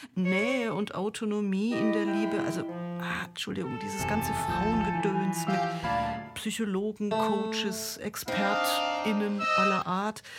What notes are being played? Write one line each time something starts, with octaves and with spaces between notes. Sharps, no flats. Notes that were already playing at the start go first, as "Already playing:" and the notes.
C#5
E4 G4 D#5
G#3 E5 G5
F3
A4
F#1 E2 C3 G#5
G#1 D2 F3 G6
E3
F3 G4 F5 E6
D2 A#2 D5 F5 A5 B5 G#6
A3
C4 D4 D#4 F5
D#5 E6